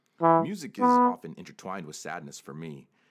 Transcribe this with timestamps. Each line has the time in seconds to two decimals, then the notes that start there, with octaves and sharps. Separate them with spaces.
0.22 E3
0.81 B3